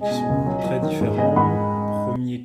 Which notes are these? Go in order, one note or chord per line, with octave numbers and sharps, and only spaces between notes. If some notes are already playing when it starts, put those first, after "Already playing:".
Already playing: G#3 D#5 G#5
B2
C#2
F#3
F#3
D#3
G#2
B3 D#5 G#5
G#2 F#5 B5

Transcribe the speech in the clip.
qui sont très différents. Premier